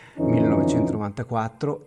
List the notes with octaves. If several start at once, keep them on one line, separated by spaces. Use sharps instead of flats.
F2 D3 E3 C#4 D#4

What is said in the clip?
1994